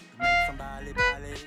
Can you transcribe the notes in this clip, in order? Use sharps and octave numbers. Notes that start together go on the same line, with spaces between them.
F5
B4